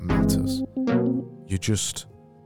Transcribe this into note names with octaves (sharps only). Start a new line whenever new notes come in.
G1 G2 E3 G#3 C4
C4
B2 F#3 A#3 B3
C4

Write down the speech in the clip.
matters. You're just